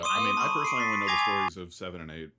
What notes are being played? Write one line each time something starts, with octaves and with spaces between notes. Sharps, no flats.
C6 D6 D#6 D#7 G7
A5 B5 C#6
C7 D7
A6 B6
G#5 C#6 D6 G#6 A#6 F7